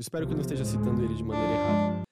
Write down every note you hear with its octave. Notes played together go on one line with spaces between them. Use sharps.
B1 C3 F3
D2 A2 G#3 C5
F4
G2 F3 D4
G#3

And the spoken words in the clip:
Espero que eu não esteja citando ele de maneira errada.